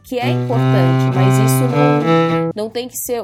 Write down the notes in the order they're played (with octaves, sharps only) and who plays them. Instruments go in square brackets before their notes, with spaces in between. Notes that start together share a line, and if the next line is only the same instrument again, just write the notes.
[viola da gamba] B2
C3
C3
D3
E3